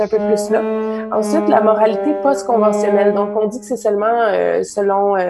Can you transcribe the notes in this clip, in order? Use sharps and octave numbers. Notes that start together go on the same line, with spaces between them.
G#3
A3
G#3
G3
G#3